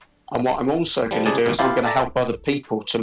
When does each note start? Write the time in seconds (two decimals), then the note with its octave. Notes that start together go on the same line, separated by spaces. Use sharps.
1.11 F3 G3
1.26 C#2 C3 G#4 D5 A5
1.46 G#1 D2 G2
1.59 E4 F4 G4 F5 A5
1.84 A4 D5 E5 A5 A#5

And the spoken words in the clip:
And what I'm also going to do is I'm going to help other people to